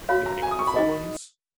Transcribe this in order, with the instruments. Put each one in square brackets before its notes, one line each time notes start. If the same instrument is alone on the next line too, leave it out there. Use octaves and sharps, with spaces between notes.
[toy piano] F#4 C#5 F5 [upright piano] B5
[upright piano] A#5
G#5
D#6
C#6
B5
[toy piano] D#4 G#4 D#5